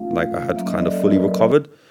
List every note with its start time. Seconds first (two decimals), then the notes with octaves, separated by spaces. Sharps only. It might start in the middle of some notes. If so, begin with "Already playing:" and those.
Already playing: A3 C#4 F4 F5
0.10 A3 C#4 F4
0.55 F#3 A#3 C#4 E5
0.65 D#5
0.77 D5
0.88 A4
0.99 F#3 A#3 C#4 A#4
1.14 B4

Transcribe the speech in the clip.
Like I had kind of fully recovered